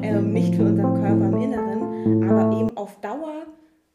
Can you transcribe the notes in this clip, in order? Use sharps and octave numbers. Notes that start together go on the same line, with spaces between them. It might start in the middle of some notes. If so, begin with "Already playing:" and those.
Already playing: A2 F3 C4
A2
F3
A2
C4
A2
A3
A4
F4
A2
A3